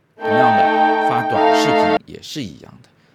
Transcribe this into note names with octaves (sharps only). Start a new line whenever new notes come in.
A3 D#4 A4 G5
A3 D#4 A4 F5